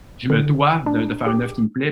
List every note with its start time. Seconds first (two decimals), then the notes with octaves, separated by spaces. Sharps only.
0.30 D3
0.86 D4
1.27 G4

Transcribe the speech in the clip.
je me dois de, faire une œuvre qui me plaît.